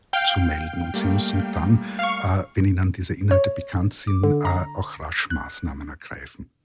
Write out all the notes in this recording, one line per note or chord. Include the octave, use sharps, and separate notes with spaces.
F5 G5 G6
G3 A3 A#3
F5 C#6
C#5
D6
D3
A#5
F#6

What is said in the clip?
zu melden. Und sie müssen dann, äh, wenn ihnen diese Inhalte bekannt sind, äh, auch rasch Maßnahmen ergreifen.